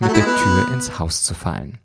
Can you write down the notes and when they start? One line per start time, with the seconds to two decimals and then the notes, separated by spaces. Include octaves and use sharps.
0.02 F#3
0.08 A3
0.14 E4
0.20 G#3
0.26 B3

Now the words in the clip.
mit der Tür ins Haus zu fallen.